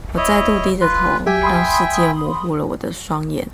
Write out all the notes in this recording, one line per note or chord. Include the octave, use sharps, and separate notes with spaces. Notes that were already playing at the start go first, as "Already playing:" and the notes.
E4 C#5 D#5
F4 B4
F#3 G4 E5 G5 G#5
B5 C6 D#6